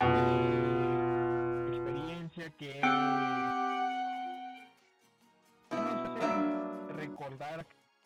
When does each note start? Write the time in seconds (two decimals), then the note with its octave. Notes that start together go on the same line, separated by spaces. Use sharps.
0.01 F1 B2 F4
2.83 C4 G4 F#5 G5 E6 C#7
5.71 B2 E4
6.20 G2 F#3 A#3 D4 E5